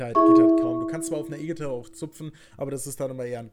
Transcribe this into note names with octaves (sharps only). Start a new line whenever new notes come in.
E4 G#4 E5 C#6